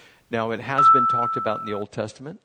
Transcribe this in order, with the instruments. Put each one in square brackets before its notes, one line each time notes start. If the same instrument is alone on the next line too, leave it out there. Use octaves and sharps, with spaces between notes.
[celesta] E6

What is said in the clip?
Now, it has been talked about in the Old Testament.